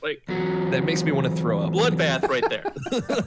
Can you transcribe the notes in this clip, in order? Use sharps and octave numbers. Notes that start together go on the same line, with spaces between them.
E2 F#3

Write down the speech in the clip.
Like that makes me want to throw up. bloodbath right there.